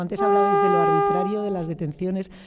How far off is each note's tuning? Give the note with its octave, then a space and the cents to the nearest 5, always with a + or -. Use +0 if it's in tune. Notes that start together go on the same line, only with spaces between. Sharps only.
G4 +40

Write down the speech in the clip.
Antes hablabais de lo arbitrario de las detenciones